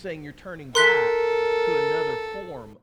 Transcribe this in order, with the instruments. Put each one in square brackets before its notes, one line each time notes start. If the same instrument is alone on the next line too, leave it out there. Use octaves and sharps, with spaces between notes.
[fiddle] A4 [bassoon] A#4 [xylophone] C6 F#6 B6